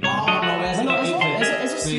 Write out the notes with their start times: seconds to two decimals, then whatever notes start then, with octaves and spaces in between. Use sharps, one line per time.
0.03 C2 C#5
0.27 F#3 D4 F#4 D#5
0.42 F#4 A4 B4
0.90 E5
1.21 A5 C6
1.41 G4 A#4 D#5 E5 G#5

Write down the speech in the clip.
no, no veas Bueno, el eso, eclipse. eso, eso sí.